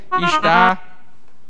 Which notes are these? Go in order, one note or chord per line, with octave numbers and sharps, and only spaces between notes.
F#4
F4
D#4
G#3
A#3